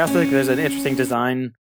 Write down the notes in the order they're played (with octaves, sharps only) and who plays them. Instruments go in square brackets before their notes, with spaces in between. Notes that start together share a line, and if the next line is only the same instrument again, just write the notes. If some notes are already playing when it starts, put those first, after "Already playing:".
[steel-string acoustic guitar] C#4